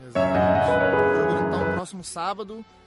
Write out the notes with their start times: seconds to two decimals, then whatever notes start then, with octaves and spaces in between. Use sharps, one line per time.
0.15 F#2 C#5 E5
0.34 F#2 D#5 F#5
0.46 E5
0.55 F#2 D#5 F#5
0.67 B4 D#5
0.74 F#2
0.80 A#4 C#5
0.93 E3 G#4 B4
1.14 E3
1.32 F#2
1.53 F#2
1.61 B4